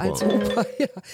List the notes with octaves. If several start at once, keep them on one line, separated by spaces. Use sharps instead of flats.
G#3 C#5
C5
B4
C5